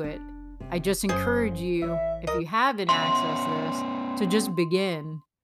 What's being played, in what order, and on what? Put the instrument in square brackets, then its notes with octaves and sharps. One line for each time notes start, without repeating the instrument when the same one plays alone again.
[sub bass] F1 [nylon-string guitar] D4
[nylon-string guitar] C3
[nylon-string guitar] F#2 [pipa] G#4 C5
[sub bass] A1 [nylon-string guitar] E3 C#5 [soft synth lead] E5
[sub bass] C#2 [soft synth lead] A#4 [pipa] D#5
[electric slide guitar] B3 C#4 E5 [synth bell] C6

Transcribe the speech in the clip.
it. I just encourage you, if you haven't accessed this, to just begin